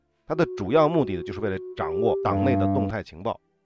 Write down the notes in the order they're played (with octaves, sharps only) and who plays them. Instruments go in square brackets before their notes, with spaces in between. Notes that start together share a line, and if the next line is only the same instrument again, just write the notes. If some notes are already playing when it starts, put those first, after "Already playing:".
[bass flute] F#4
G4
[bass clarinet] G2 [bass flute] G3